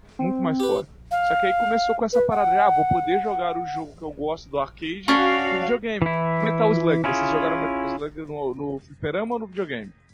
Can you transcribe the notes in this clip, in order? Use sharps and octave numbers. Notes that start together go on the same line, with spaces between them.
C4
G4 B4
F5
B4
F#5
C#4 D4 F#4 F5
E3 E4
C#4 E4 F4 G#4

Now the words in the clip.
Muito mais fortes. Só que aí começou com essa parada de, ah, vou poder jogar o jogo que eu gosto do arcade no videogame. Metal Slug, vocês jogaram Metal Slug no, no fliperama ou no videogame?